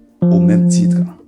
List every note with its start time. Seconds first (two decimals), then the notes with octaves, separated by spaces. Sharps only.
0.22 F3